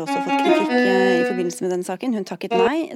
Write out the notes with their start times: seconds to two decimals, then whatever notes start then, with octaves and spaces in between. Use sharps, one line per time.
0.07 C#4
0.28 C#4
0.44 F4
0.49 D#4
0.69 B3
2.51 A#3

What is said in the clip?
jo også fått kritikk eh, i forbindelse med denne saken. Hun takket nei.